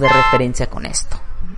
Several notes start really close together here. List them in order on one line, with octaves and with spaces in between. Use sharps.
C6 A5 E6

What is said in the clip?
de referencia con esto.